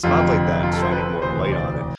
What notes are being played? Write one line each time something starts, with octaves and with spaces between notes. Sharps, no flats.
F1 F2 D3 F4
F4
A4
C5
B4
E1 D2 C3 E3 C5
D5